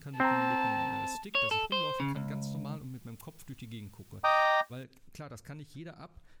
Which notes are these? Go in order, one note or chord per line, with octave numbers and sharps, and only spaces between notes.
C4 G5 A5 A#5
C#5
A4
C5
C#3
C#2
D#5 G5 A#5 D6 D#6